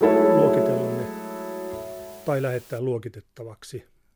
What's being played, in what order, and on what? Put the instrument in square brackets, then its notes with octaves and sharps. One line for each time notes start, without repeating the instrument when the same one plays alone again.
[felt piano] F#3 G#3 A3 E4 A4 C#5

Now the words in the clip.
luokitella ne tai lähettää luokitettavaksi